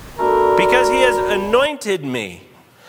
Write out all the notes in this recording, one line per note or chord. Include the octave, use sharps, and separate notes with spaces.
A3 B3 D4 F#4 A#4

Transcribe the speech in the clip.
because he has anointed me